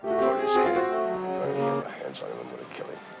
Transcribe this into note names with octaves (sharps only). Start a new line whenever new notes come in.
A3 G4
F#4
C4 G4
G#4
C4 F#4
F4
C4 F#4
A3
F#3
C#3
C#3
A#3